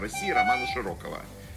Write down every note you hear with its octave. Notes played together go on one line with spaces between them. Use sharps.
G5
F#5
F#5
G5